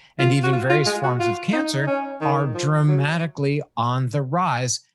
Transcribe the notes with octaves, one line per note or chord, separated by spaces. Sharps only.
F4
F#4
F4
F4
G#3
F#4
F4
D#4
D#4
C#4
D#3
F3
F#3